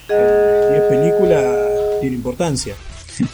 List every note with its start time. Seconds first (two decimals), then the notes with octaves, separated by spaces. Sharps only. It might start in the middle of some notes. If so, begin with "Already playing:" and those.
0.09 G#4 D#5 F#5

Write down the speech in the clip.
en 10 películas, tiene importancia.